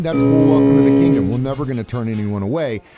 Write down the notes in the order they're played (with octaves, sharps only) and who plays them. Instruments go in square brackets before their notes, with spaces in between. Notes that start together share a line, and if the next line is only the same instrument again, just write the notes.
[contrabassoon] C#2 [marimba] B2